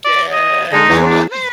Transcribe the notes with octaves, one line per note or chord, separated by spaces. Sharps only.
D5
D#5
D3 G#3 D#4
E2
D4